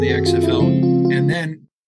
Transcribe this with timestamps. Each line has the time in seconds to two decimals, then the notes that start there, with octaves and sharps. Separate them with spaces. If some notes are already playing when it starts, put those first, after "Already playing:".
Already playing: F#2 D#3 A3 C4 G#4 A4
0.09 F#4
0.26 F4
0.44 E4
0.60 C#3 F3 G#3 C4 F4
0.83 F4
1.05 F4